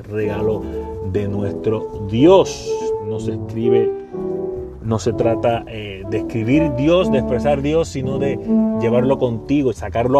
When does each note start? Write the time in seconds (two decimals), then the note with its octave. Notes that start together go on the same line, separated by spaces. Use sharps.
0.25 F#2 E3 G3 A4
0.73 A4
1.22 E2 B2 G3 B4
1.70 A4
2.18 D2 C#3 F#3 A4
2.67 A4
3.15 A2 F#3
3.63 G4
4.11 G2 E3 G3 F#4
5.08 D2 C#3 F#3 E4
6.04 E2 D3 F#3 E4
6.53 D4
7.01 D2 D3 F#3 A3
7.98 A2 E3 G3
8.47 A3
8.95 D2 D3 F#3